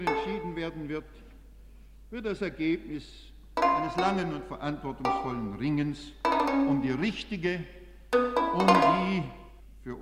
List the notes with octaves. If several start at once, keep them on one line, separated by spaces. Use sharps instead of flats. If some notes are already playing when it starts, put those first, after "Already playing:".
A4
E4
F4
F#4
G4
E4
D#4
D4
C#4
B3
E4
F#4
F4
E4
F4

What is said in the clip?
entschieden werden wird, wird das Ergebnis eines langen und verantwortungsvollen Ringens um die richtige, um die für